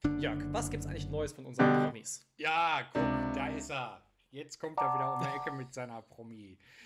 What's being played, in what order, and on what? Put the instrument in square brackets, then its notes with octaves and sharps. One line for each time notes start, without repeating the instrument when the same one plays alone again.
[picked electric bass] F#1 D3 D4
[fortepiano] B2 D3 G3
[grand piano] C#2 C3 D4
[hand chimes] D5 F#5 A5 A#5 D6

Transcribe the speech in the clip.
Jörg, was gibt's eigentlich Neues von unseren Promis? Ja, guck, da ist er. Jetzt kommt er wieder um die Ecke mit seiner Promi.